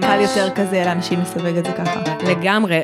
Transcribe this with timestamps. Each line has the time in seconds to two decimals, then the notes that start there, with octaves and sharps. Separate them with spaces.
0.02 A2 C4
0.29 A2
0.56 F#3
0.84 A2
1.11 F#3
1.39 F#3
1.65 A3 C4
1.85 F3 F4
1.93 A3
2.05 D#3 D#4
2.20 A2
2.25 D3 D4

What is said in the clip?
לי קל יותר כזה לאנשים לסווג את זה ככה. לגמרי.